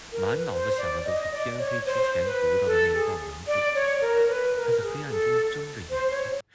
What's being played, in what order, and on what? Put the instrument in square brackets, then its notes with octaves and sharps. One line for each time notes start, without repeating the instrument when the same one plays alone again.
[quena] A#4
B4
C5
D5
D#5
D5
C#5
C5
B4
A4
G#4
D5
C#5
A#4
B4
A#4
G#4
A4
C5
C#5